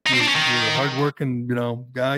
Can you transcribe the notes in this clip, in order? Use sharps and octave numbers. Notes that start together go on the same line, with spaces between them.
D#4
C4
D4
C#4
D#3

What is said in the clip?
You're you're a hardworking you know guy.